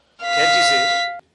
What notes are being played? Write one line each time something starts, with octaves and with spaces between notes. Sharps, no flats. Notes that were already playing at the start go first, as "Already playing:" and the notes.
F5 B6